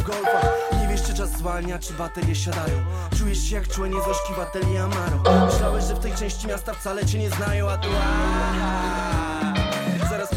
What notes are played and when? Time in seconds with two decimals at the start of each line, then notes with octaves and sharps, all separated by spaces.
0.24 A#4 F5 G5
3.93 D5 B5 D6
5.25 F#3 F4 G4 A#4 B4 C#5
7.83 F#2 F#3 D#4
9.56 C#2 D#5